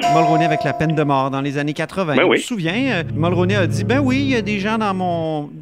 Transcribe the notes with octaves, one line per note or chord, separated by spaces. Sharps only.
E4 F4 C5
C#2 A2 C#3